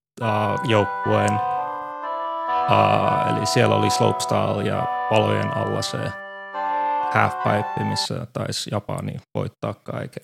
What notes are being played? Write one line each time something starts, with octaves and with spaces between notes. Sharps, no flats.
G3 B4
G3 B4
D5
B3 C5
D4
E4 D5
B3 D5
E4 E5
F#5
E5
B3
F#3
F#3
B3 D5
E4
G3
G3
D4 C5
F#4
B5
G3 A5
G3